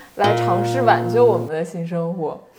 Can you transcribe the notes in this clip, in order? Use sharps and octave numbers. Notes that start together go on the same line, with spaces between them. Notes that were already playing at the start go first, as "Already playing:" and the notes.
A#2